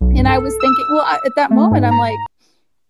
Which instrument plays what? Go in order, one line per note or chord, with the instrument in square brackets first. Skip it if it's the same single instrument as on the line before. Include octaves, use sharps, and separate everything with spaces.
[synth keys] B1
G2
A4
E6
A3
G#2
A#5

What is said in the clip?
And I was thinking, well, at that moment, I'm like,